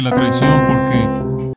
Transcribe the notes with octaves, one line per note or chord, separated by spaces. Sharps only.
B3
B2 C4
C#2 C4
C#2
C#2
C3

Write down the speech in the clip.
la traición porque